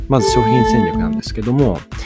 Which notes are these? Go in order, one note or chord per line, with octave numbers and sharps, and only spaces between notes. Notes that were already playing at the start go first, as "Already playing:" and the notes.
G4 A4
F#4
A3
A3
A3
A3